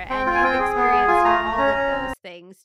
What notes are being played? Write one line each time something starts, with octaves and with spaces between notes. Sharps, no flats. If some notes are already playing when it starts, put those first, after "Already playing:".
C4 G5
F4 G5
G#5
C4 G5
G#4
B3
G#4
F4 G#5
A3 A#5
A3
C#4 A#5
C#4
C4